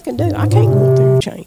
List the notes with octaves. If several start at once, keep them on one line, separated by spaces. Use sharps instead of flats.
G#2
G2
G#2
A#2
C3